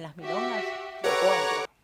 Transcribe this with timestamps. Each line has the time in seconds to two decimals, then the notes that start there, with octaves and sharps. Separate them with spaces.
0.22 F#4 G4 E5
1.04 G4 A4 B4 C#5 F#5 A#5 D6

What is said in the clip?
las milongas. Recontra.